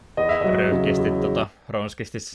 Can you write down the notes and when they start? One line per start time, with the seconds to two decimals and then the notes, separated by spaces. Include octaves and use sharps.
0.17 E2 D#5
0.29 E5
0.41 F#3 D#5
0.72 C#3
0.98 E2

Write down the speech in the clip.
röyhkeästi, tota, ronskisti